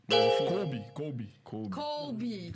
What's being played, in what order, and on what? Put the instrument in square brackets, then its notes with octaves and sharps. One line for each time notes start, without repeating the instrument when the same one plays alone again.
[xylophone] G#4 A#4 C5 F5 G#5